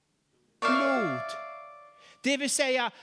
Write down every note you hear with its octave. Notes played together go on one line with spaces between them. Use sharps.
C#5 D5 E5 F5